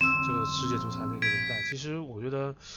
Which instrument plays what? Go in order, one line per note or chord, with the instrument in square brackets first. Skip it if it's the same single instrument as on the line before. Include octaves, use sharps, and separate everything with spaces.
[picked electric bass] F1 D3 E3 [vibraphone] C4 E6
[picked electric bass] A#2 F3
[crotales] G#6 B6 D7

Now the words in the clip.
这个世界足坛这个年代。其实我觉得，